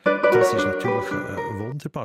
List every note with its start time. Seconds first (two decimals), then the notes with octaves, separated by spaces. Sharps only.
0.06 D4 B4 D5
0.23 B4 D5
0.32 F#4 A#4
0.41 C#5
0.58 D4
0.84 G4 B4
1.11 D4
1.37 A#4